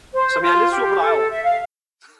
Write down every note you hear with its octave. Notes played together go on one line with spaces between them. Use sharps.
C5
F4
G4
A4
E5
F5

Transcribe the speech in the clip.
som jeg er lidt sur på dig over.